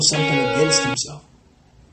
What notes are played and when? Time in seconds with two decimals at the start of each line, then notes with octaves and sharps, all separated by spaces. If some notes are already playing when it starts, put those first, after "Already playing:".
0.15 C#4 A#4
0.32 B4
0.48 A#4
0.65 A#4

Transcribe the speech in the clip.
something against himself.